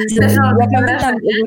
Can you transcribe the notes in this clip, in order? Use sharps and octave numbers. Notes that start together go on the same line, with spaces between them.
G#2 G#3